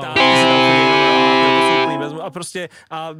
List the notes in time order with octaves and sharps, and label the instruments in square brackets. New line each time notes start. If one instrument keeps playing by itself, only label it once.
[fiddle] C4 G#5 [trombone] E4 [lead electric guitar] G4 C5